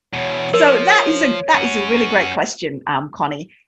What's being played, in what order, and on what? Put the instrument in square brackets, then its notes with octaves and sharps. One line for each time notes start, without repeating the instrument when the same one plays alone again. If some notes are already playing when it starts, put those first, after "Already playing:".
[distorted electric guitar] E2 B2 [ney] C#5
[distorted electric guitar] F3 [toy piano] A#4
[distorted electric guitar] C#4 F#4